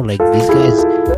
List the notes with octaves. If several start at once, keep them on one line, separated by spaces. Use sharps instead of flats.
F4 A4
E4 G#4
F4 A4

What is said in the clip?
Like these guys,